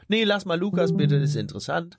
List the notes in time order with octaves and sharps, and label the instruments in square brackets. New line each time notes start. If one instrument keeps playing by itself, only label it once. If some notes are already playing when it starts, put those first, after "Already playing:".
[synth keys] F3
G4
E3
G3
D3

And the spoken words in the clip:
Nee, lass mal Lukas bitte, das ist interessant.